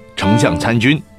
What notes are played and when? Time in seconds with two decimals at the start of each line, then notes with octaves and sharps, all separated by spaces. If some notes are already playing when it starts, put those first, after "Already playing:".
0.21 D4